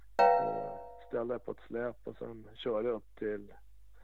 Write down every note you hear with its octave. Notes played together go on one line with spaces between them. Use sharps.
B4 C#5 E5 F5 G5 A#5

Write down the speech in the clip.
och ställa på ett släp och sen köra upp till